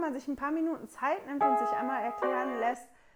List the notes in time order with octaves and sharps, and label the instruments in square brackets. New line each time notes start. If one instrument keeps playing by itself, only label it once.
[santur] G#4 E5 [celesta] G#5
[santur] F#4 C5 D5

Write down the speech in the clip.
man sich ein paar Minuten Zeit nimmt und sich einmal erklären lässt,